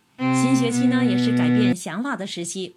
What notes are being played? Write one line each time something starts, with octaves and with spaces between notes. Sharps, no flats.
C3 C4
B2 B3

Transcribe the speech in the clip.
新学期呢，也是改变想法的时期。